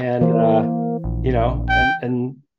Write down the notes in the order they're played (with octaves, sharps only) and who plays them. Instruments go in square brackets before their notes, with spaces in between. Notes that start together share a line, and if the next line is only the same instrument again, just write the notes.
[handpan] E3 C5 [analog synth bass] A#3
[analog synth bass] A#1
[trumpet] G5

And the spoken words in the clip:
And uh, you know, and and